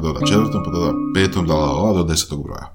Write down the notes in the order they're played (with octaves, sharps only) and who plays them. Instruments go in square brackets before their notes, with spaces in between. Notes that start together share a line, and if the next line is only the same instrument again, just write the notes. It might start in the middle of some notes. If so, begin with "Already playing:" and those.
[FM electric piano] D3 C4 D4 C#6 D#6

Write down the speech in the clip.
doda četvrtom, pa doda petom, da la, do desetog broja.